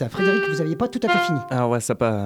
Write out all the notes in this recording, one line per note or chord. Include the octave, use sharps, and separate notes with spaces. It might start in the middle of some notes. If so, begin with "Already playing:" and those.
G4
F4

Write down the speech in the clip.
hein. Frédéric, vous n'aviez pas tout à fait fini. Ah ouais, ça